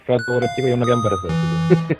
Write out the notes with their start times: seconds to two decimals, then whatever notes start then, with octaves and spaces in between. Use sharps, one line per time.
0.19 F#6
0.42 F5
0.84 D#6
1.29 E3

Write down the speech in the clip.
rato por el chico y aún no queda embarazado, así que